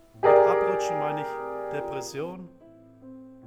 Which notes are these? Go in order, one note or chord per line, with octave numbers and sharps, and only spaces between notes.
G4 G#4 A#4 D5